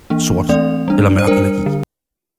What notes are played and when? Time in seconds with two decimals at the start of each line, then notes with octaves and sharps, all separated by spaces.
0.10 E3 A#3 D4
0.49 E3 A3 C4 D5
0.88 G3 D4
1.19 C5
1.27 G3 D4 A#4
1.66 D3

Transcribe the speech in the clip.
sort eller mørk energi.